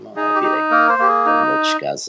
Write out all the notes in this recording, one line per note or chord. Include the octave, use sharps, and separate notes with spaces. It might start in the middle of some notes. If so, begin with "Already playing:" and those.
D#4 G#4
G4
D#4
A#3 A#4
C5
A#3 G4
G#4
D#4